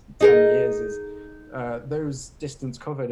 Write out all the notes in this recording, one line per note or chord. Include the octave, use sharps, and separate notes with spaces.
D#4 G#4 A#4